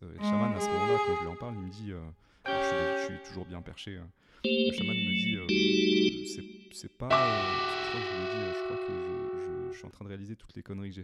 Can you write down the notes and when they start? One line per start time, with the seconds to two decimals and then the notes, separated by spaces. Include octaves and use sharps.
0.19 G#3
0.59 G#4
2.46 C#4 G4 G5 G6
4.44 A3 A#3 G4 C5
4.78 F#3 A3
5.49 G3 A3 D#4 F#4 G4
7.11 F#4 G4 E5 D6